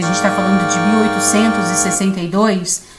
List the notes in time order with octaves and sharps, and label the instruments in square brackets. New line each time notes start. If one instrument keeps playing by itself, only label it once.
[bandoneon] G#2 A#3 A#4 D5 G5 C#6